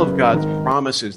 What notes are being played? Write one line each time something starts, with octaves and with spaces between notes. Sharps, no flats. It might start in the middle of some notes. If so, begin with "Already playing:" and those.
Already playing: F#1 F#2 C#3 B4
G#1 G#2 D#3 A#4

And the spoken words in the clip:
of God's promises,